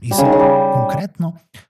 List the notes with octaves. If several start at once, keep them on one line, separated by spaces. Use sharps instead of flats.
G3
C#3
D#3
C#3
G3